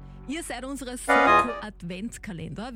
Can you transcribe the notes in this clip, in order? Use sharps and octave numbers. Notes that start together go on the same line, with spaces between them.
C#4 B4 D5 D#5 F5 F#5
E2 E3 F4 D#5 G#5 D#6
D5